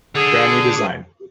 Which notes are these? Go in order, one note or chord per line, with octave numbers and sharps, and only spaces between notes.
D3 G#4